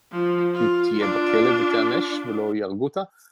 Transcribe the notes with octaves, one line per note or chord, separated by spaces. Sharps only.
F3
F4
D4 F4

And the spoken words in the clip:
היא תהיה בכלא ותיענש ולא יהרגו אותה.